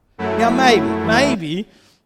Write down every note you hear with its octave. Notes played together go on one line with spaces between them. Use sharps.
F#2 F#3 A3 E4
F#2 E3 A3